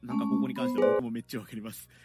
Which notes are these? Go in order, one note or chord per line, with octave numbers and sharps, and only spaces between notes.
G#3 A3 C#4
B3 C5
G#4 B4 C5 D5